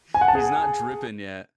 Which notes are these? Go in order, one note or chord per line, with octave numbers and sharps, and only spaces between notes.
G#5
F#5
A5
G#4